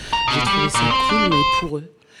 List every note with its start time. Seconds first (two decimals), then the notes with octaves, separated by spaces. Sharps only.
0.13 A#5
0.28 B2
0.47 G3
0.74 A#2
0.91 C4
1.09 D4
1.32 C5